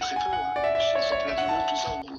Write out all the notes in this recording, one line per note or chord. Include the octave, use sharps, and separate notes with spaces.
F#5
G#5
F#5
D5
E5
E5
D5
C#5
C#5
E5
F#5
A5